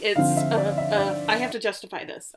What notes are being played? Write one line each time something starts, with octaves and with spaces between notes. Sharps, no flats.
D3 F3 C4 F5
E5
D5
E5
D5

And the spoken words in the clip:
No. It's uh, uh, I have to justify this.